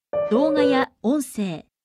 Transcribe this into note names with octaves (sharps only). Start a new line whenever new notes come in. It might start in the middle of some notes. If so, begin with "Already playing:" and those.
D5
C#5
B4